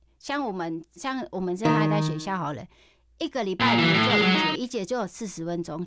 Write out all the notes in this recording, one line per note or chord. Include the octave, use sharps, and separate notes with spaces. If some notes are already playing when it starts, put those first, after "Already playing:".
D#3
A#2
E3
A2
G#3
F#3
D#4